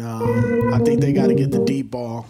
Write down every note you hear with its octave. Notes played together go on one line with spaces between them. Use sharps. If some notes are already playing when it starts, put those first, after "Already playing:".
A#4
A#2 B4
A#3
A#2
A#3
C#3
G3 A#3
C#3
G3 A#3